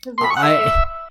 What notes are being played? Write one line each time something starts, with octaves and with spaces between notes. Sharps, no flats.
C6
B5
C#6
F#5
E5